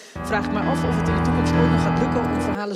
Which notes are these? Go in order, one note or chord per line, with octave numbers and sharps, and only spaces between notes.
E2
D4
E3
E1
E2
D4
E3
E1
E2
D4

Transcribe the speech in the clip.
vraag ik me af of het in de toekomst ooit nog gaat lukken om verhalen